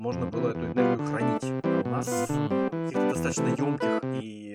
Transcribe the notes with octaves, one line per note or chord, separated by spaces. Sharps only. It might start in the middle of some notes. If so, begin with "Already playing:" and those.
F2
C3 E3
E2
B2 G3 B3 F4
D3
A3 D4
C3
E3 G3 C4
B2
B3 F4
D3
G3 C4
E3
G3 B3 D4
E2
C3 E3 A3
D3
A3 E4 B4
C3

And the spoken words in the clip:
можно было эту энергию хранить. А у нас угу. каких-то достаточно емких и